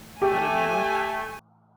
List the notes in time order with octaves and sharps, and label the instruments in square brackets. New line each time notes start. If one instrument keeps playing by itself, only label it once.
[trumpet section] A3 [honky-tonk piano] G4 [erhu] G#5